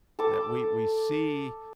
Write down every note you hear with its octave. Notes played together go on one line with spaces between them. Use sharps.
A4 D6